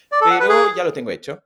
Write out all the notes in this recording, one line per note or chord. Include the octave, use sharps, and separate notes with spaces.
D5
A4
F#5
B4
G#4